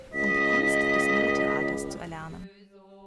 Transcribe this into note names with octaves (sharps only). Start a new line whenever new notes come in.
C#2 D#5 B6